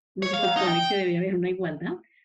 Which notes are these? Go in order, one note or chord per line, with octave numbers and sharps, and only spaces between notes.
C#5
F5
F5
D#4
G5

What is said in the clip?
no se claro. supone que debe haber una igualdad.